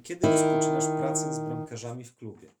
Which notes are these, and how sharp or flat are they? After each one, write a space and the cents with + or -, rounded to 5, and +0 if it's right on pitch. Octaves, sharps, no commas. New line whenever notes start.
D#3 +0 E4 +0